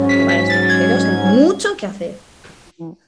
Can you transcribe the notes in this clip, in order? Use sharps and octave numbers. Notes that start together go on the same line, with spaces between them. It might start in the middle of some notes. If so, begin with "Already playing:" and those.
Already playing: G#2 F#3 C#4
B6
B6
A6
G#6